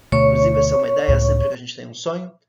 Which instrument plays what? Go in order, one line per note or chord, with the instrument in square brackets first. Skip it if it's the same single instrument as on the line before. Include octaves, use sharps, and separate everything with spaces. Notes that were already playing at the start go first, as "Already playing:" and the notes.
[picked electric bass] D2 B2 A3 [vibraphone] C#5 C#6
[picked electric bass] C#2 A2